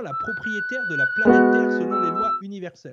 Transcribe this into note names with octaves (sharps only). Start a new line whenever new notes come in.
E6
F#6
F#6
G#3 B3 F#4
E6
E6